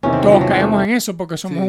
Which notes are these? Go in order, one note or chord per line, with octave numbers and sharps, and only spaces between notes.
E2 C3 D#3 C#4
C4
F#3
F3
F#3
G#3
A3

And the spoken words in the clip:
Todos Mm. caemos en eso porque somos Sí.